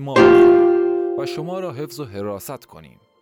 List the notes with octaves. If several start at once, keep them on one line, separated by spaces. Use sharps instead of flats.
F4 G4 C5